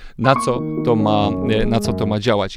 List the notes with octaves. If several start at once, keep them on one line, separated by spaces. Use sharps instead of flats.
C6
A#3 C#6
D#3
D#3
C#4
F#2
G#3
G#3
F#2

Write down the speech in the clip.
na co to ma, na co to ma działać.